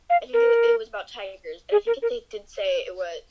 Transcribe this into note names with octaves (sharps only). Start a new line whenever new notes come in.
F5
A#4
G#4
A#4
A#4